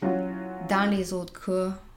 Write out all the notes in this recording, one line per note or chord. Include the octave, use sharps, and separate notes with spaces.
E3 F#3 C#4 F4 F#4